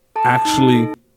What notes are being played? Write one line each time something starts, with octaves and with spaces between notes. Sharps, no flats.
A4 A5
D#4
A4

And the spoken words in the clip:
actually